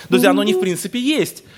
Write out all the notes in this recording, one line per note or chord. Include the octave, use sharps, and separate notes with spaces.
B3
C#4
F#4